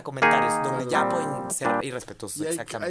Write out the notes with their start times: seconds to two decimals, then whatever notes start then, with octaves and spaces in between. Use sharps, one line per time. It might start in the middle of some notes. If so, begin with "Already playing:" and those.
0.22 D#3 A#3 D#4 G#4
0.93 A#2 G3 C4
1.64 A#2 G3 D4 G4